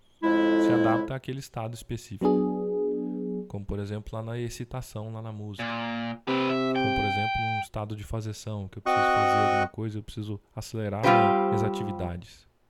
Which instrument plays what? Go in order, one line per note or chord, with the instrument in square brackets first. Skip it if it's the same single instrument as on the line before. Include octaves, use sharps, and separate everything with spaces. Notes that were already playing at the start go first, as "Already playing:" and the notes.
[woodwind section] F2 A2 G#3 E4
[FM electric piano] F#3 B3 D4 G#4
[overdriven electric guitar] A#2
[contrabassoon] C3 [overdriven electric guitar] C4 B4
[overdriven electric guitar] E5
G5
[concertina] C4 F#4 D#5 C#6 D#6 F#6
[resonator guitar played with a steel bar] G3 C4 F4 G4 B4 C5